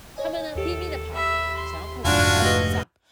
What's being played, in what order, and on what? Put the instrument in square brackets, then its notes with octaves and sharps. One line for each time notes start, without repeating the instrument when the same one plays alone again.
[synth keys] C#5 D#5 G#5
[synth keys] D#2 G4 [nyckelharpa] A4
[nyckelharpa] E5 B5
C6
[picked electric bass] F1 G#2 [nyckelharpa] D4 [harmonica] F4 F#4 G#5 [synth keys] F5 A5
[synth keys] A3 G4 B4 [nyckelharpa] D#5